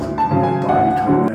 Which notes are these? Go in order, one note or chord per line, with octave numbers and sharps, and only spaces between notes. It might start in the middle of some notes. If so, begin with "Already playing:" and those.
Already playing: D2
A5
C#3 F#3
G#5
D2 F#5
D3 F#3